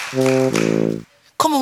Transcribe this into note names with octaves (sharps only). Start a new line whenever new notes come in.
C3
A1